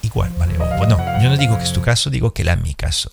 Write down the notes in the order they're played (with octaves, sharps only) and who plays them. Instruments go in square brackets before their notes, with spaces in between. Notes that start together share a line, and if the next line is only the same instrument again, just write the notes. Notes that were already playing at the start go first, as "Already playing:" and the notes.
[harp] F3
F2
[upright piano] D#5
[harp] C3 [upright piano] F5
[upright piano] D#5
[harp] F2 [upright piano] F#5
[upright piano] F5
F#5
[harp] F3
[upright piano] F5
[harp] F2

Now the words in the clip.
igual, ¿vale? bueno, yo no digo que es tu caso, digo que era mi caso.